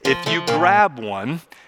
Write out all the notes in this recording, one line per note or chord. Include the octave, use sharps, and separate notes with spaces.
F3 A#3
F3 A3
A#2 A#3